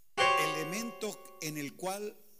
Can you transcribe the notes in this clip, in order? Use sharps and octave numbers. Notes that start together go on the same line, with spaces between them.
F#4 G4 C5 C#5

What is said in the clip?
elemento en el cual